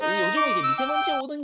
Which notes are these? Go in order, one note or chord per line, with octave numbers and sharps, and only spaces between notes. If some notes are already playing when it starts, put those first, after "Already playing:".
D#4
D6
E6
G5
G5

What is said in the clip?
요즘은 이제 미세먼지 오는